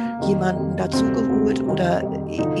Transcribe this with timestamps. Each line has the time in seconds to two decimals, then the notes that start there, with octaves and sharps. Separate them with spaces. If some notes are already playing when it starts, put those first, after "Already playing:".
Already playing: A#3
0.20 F2 D#3 G3
0.56 F2 D#3 G3
0.93 D2 C3 G3 C4
1.29 D2 C3 G3
1.66 F2 D#3 G3
2.02 F2 D#3 G3
2.38 D3 F3 D#4